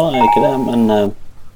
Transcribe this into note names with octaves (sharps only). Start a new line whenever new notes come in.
G5
A#5
G#5